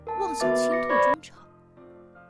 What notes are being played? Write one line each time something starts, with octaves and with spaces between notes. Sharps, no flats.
A#4 A5
B3 F#4 B4 E5 D6 A6
D6 A#6 C#7
C5 D5 B5 C#6 G#6 A#6